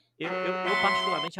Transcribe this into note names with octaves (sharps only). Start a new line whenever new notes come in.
F#3
E5 F#5 C6